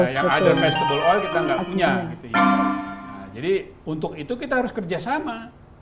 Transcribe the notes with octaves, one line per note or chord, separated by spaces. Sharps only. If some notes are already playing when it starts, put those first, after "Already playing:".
D4
D#5
C#3
G5
A#5
D#5
D5
D#5
F4
E4
G3 C4 D4 F5 C6 D6